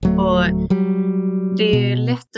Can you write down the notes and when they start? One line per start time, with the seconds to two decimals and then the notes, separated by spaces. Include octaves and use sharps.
0.03 D1 F#3 A3
0.70 F#3 G3
1.73 B2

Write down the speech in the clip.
Och det är lätt